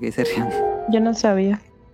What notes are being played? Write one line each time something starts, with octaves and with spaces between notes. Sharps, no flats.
A#4
F#4
G5
G#4
F5